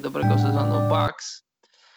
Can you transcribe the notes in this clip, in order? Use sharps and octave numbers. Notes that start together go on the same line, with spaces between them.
A2 G3 D4 G5
F#5
D5
D5